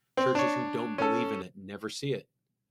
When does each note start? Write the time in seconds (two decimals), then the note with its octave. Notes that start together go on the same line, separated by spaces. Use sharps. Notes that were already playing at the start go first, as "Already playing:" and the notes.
0.17 C4
0.35 D4 C#5
0.98 C#4 A4